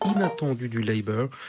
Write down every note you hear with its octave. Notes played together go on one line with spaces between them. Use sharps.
A4
F#4
F5
A#4